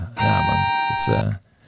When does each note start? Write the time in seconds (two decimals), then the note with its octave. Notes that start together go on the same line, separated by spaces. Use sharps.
0.17 G5 A#5